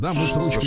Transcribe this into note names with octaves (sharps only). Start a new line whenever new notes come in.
E2 C3 F3
C5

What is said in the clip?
да, мы с ручкой